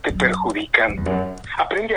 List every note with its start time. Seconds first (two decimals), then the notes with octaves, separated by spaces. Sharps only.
0.10 F#2
0.88 F#2
0.97 E2
1.06 F#2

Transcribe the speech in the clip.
te perjudican. Aprende